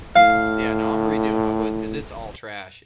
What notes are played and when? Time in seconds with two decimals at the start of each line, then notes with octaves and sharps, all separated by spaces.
0.16 A2 F5